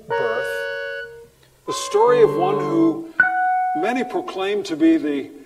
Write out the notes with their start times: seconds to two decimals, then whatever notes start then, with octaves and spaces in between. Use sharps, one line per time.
0.11 A#4 C#5 A#5 F#6
1.68 C#5 C6
2.07 D3 G3 A4
3.20 F#5 F#6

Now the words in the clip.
birth, the story of one who many proclaim to be the,